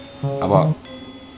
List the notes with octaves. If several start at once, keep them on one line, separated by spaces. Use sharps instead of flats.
C#3
D#3